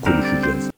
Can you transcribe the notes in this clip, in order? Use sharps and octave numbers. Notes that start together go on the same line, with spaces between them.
D3 G3 C4 A#4
D5
C5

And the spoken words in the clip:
konuşacağız.